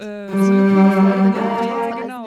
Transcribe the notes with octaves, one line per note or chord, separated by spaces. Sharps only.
G3
A#3